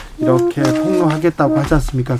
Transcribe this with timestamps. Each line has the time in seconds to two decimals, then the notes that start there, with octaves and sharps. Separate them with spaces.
0.19 D#4
0.29 F4
0.58 D#4
1.45 D#4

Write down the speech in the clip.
이렇게 폭로하겠다고 하지 않습니까?